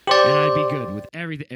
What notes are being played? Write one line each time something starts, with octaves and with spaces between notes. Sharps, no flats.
G4 C5 D5